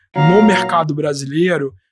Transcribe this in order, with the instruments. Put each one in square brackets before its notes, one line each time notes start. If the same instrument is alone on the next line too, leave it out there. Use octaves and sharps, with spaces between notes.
[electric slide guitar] A#2 F#3 [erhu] F5 [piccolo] A#5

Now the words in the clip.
no mercado brasileiro,